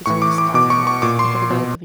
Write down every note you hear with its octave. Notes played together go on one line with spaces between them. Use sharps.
A2 E3 C#6
D6
D6
B2 D6
C#6
C#6
A#2 D6
C6
B2